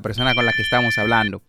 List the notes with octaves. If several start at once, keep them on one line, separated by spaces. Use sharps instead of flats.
G7
D7
A6
A6
G7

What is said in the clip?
persona con la que estamos hablando.